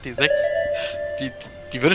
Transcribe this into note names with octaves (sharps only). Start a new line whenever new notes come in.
C#5
D5
E5
D5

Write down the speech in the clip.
die sechs. Die, die würde